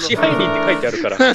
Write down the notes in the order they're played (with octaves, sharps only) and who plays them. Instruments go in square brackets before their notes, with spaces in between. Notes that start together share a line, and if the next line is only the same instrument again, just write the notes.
[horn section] E3 A3 D4 A#4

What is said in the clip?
支配人って書いてあるから。